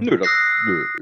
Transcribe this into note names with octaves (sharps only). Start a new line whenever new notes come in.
D#6 E6 F#6 A#6 C7